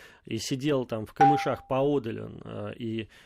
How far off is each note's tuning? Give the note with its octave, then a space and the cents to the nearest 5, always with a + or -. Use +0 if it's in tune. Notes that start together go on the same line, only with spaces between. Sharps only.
G5 +25